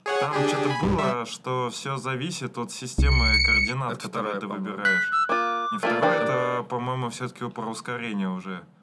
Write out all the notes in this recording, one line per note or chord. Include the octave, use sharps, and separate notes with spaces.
G#4 C#5 F#5
D4 G4 G#4
G#5 B5
B1 G2
G3 E5
C2 C#7
F#6 B6
E6
A#3 F4 D6
A3 A#3 F4 D5
A#3 D4 G4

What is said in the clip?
Там что-то было, что все зависит от системы координат, Это второе, ты выбираешь. И второе, Там- это, по-моему, все-таки про ускорение уже.